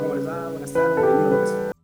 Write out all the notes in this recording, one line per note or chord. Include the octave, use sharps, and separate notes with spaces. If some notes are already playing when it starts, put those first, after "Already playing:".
Already playing: C#3 G3 B4
C#3
E3 B4
A4
G4
G3
B4